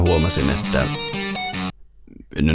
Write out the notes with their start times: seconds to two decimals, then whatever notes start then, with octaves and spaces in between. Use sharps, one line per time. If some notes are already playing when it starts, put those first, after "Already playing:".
0.06 D4
0.38 G#2
0.64 G2
0.80 D3
0.95 A#4
1.14 G3
1.36 F#5
1.54 F#2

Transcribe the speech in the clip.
huomasin, että no